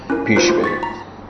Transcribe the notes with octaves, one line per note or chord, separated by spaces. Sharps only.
C#4 E4 A#4
C#4 D#4 F4 F#4 B4 C5
A3 C6
C#6 A6 B6
A#5